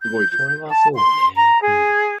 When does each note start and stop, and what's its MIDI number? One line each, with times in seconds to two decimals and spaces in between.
0.02 0.57 91
0.69 0.87 81
0.95 1.27 84
1.35 1.58 82
1.61 2.15 68